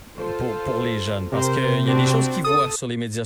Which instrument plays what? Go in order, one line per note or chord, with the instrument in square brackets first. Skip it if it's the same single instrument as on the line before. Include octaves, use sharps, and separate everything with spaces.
[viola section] F4 A4 C5
[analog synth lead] C3 [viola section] A#4 C5
[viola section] C4 D4 F#4
[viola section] A4 [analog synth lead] D#6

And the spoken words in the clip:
pour, pour les jeunes parce qu'il y a des choses qu'ils voient sur les médias